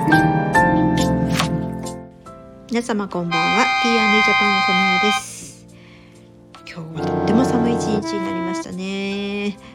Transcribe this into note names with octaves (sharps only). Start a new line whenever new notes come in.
D#3 E3 D#4
G5 C6 D#6
F#2 D3 D#3 F3
E4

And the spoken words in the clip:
様こんばんは。T&E ジャパンの染谷です。今日はとっても寒い一日になりましたね、